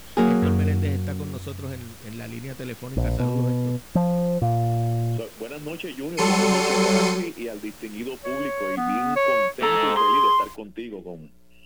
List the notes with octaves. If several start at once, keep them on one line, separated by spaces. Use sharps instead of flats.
F#3 A#3 G#4
F#2
A#1
B2
F3
A#2
F#3 G3 A4 C6 C#7 D#7
C#5
B3
C#5
G#2 A4 A#5
G#4 C6